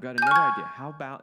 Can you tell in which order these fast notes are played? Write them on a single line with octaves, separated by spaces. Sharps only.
G6 G#5 F6 C#6 G#6